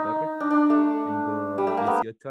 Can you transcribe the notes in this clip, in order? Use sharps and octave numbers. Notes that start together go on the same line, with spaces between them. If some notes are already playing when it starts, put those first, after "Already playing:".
Already playing: D#4
D4
D4
A3
G3
A3
A#3
B3